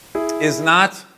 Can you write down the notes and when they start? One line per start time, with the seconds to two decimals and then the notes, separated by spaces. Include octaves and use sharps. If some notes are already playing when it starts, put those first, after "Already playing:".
0.15 E4 G#4